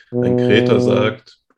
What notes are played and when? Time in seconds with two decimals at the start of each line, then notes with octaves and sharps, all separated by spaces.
0.14 B2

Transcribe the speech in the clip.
ein Kreter sagt,